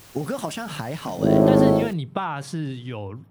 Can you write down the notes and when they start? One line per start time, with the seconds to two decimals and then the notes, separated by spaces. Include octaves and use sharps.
1.18 G#1 A2